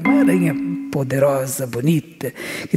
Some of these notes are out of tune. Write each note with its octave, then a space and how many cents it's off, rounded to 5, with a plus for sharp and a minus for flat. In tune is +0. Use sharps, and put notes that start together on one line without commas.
A3 +0 C#4 +0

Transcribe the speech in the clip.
uma aranha poderosa, bonita, que